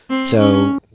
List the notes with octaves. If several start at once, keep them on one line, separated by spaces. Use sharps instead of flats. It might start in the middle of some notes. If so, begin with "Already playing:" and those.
C4
C#4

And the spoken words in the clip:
So